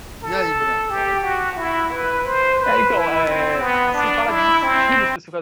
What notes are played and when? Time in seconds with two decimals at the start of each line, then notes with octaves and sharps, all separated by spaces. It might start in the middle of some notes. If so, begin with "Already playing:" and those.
0.22 A4
0.90 G4
1.23 F#4
1.57 E4
1.91 B4
2.25 C5
2.60 B4
2.93 E4
3.27 C4
3.60 B3
3.94 D4
4.28 E4
4.63 C4